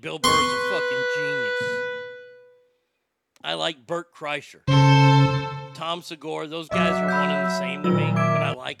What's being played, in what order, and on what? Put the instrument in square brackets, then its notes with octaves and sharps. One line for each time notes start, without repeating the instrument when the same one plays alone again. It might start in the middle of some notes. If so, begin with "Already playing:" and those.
[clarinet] B4 [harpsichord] C6 C#6
[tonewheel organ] C#3 [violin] A4 C5
[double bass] F#3 [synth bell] D#5 D6 [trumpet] E5
[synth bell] B5 E6 G6
[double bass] A#2 D#3 [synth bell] F#3 F4 E6
[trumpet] E5 [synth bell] D6 G#6 D7